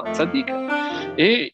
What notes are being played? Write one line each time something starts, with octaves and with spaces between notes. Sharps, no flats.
F2 D#3 A3
A#3
C4
D4
F2 C3 D#3 F4
G4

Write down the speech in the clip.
un tzaddik? Et